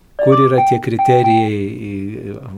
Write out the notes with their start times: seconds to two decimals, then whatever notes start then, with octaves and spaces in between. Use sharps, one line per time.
0.19 D5
0.32 D6
0.58 G5
0.99 G5
1.24 G5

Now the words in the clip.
Kur yra tie kriterijai,